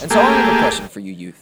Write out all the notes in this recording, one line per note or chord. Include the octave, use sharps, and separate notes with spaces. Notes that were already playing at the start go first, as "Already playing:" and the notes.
A3 A#3 G4 G#4